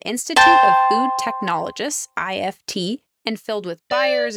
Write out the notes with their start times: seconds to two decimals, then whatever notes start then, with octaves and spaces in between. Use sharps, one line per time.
0.36 C5 G5 A5
3.91 D5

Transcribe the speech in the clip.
Institute of Food Technologists, IFT, and filled with buyers,